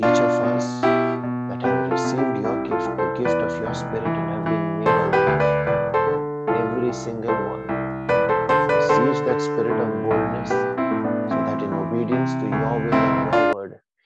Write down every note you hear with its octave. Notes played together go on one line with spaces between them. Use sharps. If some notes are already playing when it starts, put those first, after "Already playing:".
B2 D4 F4
B2
B2 E4 G4
B2
C3 G4 B4
F4 A4
C3
E4 G4
C2 E4 G4
F4 A4
C2
A4 C5
E2 B4 D5
F1
E3
E3
E1 A4 C5
G4 B4
D2
B4 D5
E1 B4 D5
A4 C5
D3
C2 F4 A4
C2
C2 A4 C5
C2
E1 B4 D5
A4 C5
D3 A4 C5
B4 D5
D3 A4 C5
D3
A2
B1
B1 G4 B4
C4 E4
A2
B3 D4
E3 C4 E4
E3
C3
D2
F1 C4 E4
D4 F4